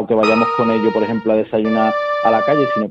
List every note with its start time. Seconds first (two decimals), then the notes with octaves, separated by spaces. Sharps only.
0.23 A#4 D#6 E6
1.65 D5